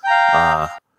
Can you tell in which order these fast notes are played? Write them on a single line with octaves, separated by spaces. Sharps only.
G5 A#5 F5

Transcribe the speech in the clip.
啊，